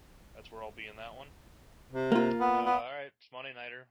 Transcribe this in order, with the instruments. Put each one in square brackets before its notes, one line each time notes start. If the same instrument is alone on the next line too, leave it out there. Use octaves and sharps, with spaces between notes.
[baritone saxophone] C3
[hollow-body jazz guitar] A#3 F4
[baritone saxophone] B3
B3